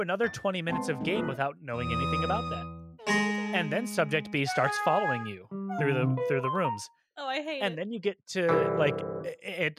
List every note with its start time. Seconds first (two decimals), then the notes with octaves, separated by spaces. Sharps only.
0.24 A6
0.69 G#3 B3 C4 G5 A5 C6
1.01 F#3 A3 D#4
1.15 A#1 B4
1.76 E2 D#6
3.07 G#3 G#4 A#5 C6
4.45 F#5
4.63 G#4
5.51 G3
5.78 D3
6.02 C3
6.17 B4
6.44 C6
6.65 A#5
8.49 G1 C2 E3